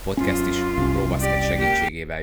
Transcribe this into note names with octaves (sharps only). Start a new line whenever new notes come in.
F#2 C#4 F4
C2 C#4
G4 D5
A#3 G4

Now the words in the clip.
podcast is a ProBasket segítségével